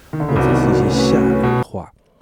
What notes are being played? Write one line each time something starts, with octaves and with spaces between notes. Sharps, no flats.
D#3
D3
C#3
C2 C3 D#3 F#3 B3 D4 F#4
A3 C#4 F#4 B4
B2